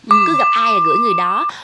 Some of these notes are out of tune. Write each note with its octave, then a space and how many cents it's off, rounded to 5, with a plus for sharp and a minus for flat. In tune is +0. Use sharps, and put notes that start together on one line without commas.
D6 +20